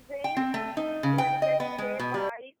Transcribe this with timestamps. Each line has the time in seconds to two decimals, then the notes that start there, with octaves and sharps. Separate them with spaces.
0.24 G5
0.37 C4
0.54 A3
0.77 D#4
1.03 C#3
1.18 G5
1.42 D#5
1.60 B3
1.78 G#3
1.99 B2
2.14 G3